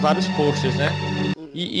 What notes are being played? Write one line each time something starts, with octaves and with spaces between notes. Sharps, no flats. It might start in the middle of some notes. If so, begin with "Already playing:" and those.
Already playing: G2 D3 F#3 A5
A#5